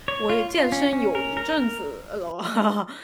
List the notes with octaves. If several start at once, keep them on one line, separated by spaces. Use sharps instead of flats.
C#5
F4
F4
C#4
C#4
A#4
A#4
A#4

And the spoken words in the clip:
我也健身有一阵子了，